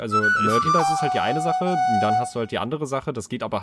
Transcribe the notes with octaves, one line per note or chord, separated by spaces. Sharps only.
E6
F#6
E6
D6
D6
G5
G5
F#5
G5
F#5